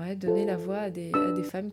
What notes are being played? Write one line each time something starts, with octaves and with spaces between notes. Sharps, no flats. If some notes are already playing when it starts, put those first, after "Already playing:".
F4 A4 C5
D4 G4 B4 E6